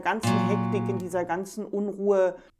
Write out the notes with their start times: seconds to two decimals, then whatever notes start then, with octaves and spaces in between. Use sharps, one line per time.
0.23 A#2 F#3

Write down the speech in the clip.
ganzen Hektik, in dieser ganzen Unruhe,